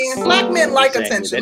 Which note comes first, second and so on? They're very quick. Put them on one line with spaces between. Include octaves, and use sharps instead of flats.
G3 A4 B3 A#3 A#4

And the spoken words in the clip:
men. Black men like Exactly. attention.